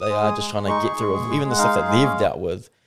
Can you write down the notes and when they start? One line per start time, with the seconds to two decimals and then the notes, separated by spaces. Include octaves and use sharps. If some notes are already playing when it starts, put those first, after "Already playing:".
Already playing: D#6
0.09 G#3
0.24 G#4
0.38 G#3
0.54 G#3
0.68 D#4 C#6
0.84 G#4
0.99 G#3
1.13 G#4
1.29 G#3
1.44 G#3
1.50 F#5
1.58 D#4 F5
1.73 G#4
1.88 G#3
2.03 C#4